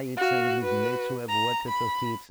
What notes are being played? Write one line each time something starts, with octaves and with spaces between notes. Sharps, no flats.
F#4 F5
F#4 B4
A#5
B5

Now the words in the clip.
jetzt eigentlich nicht so erwartet, dass die jetzt